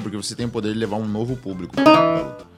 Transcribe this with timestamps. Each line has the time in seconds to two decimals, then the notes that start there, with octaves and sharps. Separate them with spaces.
1.77 C#4
1.86 D#4
1.94 E3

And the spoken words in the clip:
Porque você tem o poder de levar um novo público pra, pra luta.